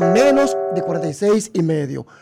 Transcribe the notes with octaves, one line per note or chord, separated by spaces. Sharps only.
G4 C#5 E5 F#5